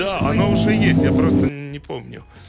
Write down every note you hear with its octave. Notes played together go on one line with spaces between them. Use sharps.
A1
A2 E3
A1
A2 E3
G#1
F#2 D3 G3 C4
G#1
D3 G3 C4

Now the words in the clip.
Да, оно уже есть, я просто не помню.